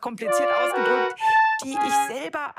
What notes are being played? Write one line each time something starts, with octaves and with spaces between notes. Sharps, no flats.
F4 D5
F#4 A#4 B4 F#5 G5
A5
C#4 G#4 G#5